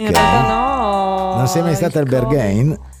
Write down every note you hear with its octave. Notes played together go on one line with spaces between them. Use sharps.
E4 G4 A#5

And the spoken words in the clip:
In realtà no. Non sei mai stata al Berghain?